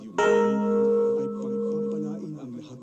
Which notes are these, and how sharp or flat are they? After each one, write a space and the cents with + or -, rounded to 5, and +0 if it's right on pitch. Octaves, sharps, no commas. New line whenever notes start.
G#3 +0 A#4 +0 E6 +0